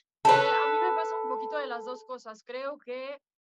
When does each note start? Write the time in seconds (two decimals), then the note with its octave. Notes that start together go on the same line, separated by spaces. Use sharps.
0.25 A4 B4